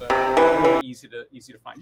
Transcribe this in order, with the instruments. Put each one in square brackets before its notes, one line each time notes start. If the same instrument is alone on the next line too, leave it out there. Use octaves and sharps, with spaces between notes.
[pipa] C3
E3
E3